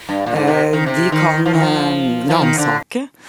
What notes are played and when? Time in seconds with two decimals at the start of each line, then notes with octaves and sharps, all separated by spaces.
0.09 G2
0.26 A#2
0.35 G#2
0.48 C3
0.73 D#3
0.86 C3
1.12 D#3
1.46 F3
1.54 D#3
1.61 F3
2.29 F3
2.42 D#3
2.58 D3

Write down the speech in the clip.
Eh, de kan eh, ransake